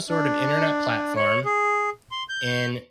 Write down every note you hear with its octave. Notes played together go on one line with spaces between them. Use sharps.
D4
C#5
G#4
C6
G6